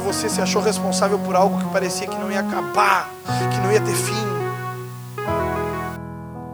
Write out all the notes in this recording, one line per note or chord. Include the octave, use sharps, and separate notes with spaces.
D#4
F#3
F#3
F#3
F#3
F3
F#3
F3
F#3
G#3
G#3
F4
F#4
F#4
F4
F#4
G#4
F#4
G#4
F#4
G#4
F#4